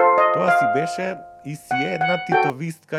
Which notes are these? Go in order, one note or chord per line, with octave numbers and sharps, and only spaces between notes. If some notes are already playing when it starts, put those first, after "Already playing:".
Already playing: F4 A4 C5
D#5
F5
F#5
F#5
F#4 A4 G5